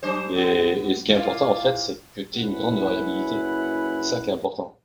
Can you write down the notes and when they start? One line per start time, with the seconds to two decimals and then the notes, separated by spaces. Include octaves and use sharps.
0.03 F#3 D4 C5
0.35 B3
1.08 A#2 E4 F4
2.35 F#1 C#4 E4 B4 F#5